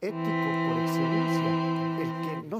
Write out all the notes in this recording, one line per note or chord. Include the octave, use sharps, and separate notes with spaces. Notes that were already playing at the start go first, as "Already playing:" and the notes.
E3 C4